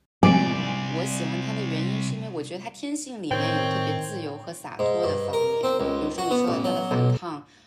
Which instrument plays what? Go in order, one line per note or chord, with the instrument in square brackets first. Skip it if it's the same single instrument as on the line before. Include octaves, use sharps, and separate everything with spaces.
[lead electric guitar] C3 G3 [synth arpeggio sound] F3 G#3 C4 [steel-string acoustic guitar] D5 [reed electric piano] G#5
[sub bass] A2 [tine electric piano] D#3 G5 [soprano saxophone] C4 [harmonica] C#5
[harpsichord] G#2
G2
A#4
C4
C#2
F#4
B3
A1
F#3
B1